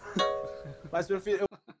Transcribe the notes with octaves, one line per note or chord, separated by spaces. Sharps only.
G#4 B4 C#5 D#5 F#5 C#6